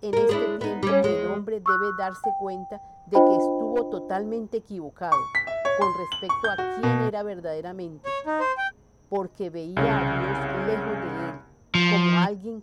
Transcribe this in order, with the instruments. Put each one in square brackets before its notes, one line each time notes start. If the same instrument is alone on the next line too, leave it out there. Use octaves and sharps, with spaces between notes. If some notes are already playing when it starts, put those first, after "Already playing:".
[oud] A#3 A#4
G#3 D4 E4
B3 D#4
G3 C#4
E2 G#3
[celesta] C#6 E6 F#6
G5
D4 F4 C5 D#5 G5 B5
[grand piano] C#6
B6
E5
C#5
C6
F#7
C#6
G6
F#4
B2
[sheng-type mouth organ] C#5
D#4
C5
G5
[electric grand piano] C2 C#3
[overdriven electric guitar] F3